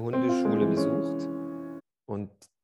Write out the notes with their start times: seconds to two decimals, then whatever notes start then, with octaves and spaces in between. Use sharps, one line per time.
0.13 C4
0.29 F4
0.45 G#3
0.61 E3
0.77 C#4